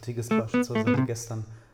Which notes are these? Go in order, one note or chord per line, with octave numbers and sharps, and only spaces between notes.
A3
B3
A3
B3
B2
C3